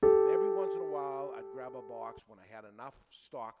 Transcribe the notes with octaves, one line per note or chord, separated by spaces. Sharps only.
G4 A4